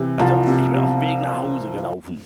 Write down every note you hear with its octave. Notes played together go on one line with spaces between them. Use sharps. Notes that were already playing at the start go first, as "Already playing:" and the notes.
Already playing: C3 E3
C2 F3
C3
C3